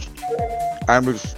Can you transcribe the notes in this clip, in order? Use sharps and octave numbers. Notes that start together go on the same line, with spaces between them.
F#5
A#4
F5